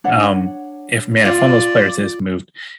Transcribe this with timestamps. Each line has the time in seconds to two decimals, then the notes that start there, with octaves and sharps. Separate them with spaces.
0.04 D4 C#5 F#5
1.25 F4 D5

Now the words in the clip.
Um, if man, if one of those players is moved,